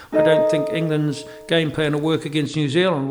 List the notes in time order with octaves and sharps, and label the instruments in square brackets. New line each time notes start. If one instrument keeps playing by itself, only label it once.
[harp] D#4 A4 D#5 A#5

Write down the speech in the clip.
I don't think England's game plan will work against New Zealand.